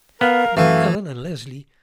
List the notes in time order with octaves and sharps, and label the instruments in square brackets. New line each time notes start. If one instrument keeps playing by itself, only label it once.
[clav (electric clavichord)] B3 [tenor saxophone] A#4 [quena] F5
[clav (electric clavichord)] F#2 [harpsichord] E3 [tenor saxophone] A3 [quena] F5